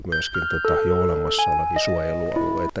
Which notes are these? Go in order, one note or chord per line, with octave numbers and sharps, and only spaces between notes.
G6
F6
A4
G#5
D#5
E4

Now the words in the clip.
myöskin tota jo olemassa olevia suojelualueita